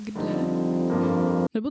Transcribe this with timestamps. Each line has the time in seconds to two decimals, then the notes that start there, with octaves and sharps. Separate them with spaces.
0.15 F2 D3 G3 C4 D#4
0.90 G2 F3 A#3